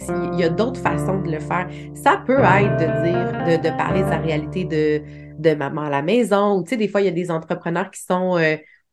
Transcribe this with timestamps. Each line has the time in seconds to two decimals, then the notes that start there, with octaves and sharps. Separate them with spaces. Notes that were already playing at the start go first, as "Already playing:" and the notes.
Already playing: C2 C3
0.09 F3
0.85 D2 D3
2.37 D2 C3 D#3 G3
2.64 A3
2.88 A3
3.14 A#3
3.33 A#3
3.40 C4
3.65 C4
3.90 D2 D3 G3
4.07 A#3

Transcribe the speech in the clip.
Il y a d'autres façons de le faire. Ça peut être de dire, de, parler de sa réalité de, de maman à la maison. Ou tu sais, des fois, il y a des entrepreneurs qui sont euh,